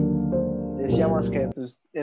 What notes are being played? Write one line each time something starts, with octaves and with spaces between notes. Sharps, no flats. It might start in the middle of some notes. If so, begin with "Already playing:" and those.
Already playing: D#2 D3 F#3 A#3
C5
C2 A#2 F#3 A#3